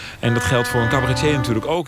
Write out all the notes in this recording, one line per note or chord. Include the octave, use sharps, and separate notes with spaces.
B3
D#2 B2 C4 D4